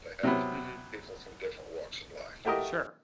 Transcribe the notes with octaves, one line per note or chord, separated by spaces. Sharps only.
C3 F#3 B3
A3 F#4 G4 A#4 D#5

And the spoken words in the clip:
To have mm-hmm. people from different walks of life. Sure.